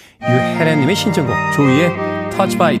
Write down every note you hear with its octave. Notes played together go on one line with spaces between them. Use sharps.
A#2 F3 D#5 G5
F5 A#5
G2 D#3 G3
A#5 D#6
G2 F3 G4 C5
D#4 G4
A#2 G3 F4